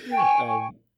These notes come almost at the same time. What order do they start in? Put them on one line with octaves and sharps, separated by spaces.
G5 G#5 C#6